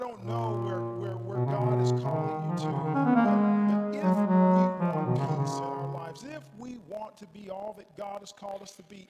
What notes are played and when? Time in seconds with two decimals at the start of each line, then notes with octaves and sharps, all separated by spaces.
0.18 A#2
1.34 B2
1.46 C#3
1.58 B2
2.05 C#3
2.11 D#3
2.49 F3
2.60 D#3
2.72 C#3
2.83 D#3
2.95 C#4
3.05 B3
3.15 A#3
3.26 G#3
4.03 F#3
4.15 G#3
4.27 F#3
4.80 F3
4.93 D#3
5.06 B2
5.18 C#3
5.27 D#3
5.36 C#3